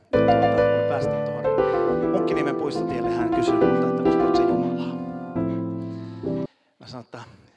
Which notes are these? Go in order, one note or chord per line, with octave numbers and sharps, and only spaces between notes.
A2 E3 A3 C4 B4 D5
D5 F5
D5 F5
B4 D5
D3 A3 D4
A4 C5
G4 B4
F4 A4
E3 B3 D4 G4 B4
E4 G4
F4 A4
E4 G4
E3 A3 C4 F4
F4
F4
E4
F4
E4 G4
C3 F3 B3 D4 G4 B4
E4 G4
F4
F4
C3 F3 B3 D4
A2 F3 C4 E4
C3 E3 G3 D4